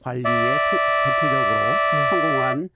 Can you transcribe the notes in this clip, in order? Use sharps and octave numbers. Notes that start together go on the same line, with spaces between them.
D5 E5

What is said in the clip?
관리에 성, 대표적으로 네. 성공한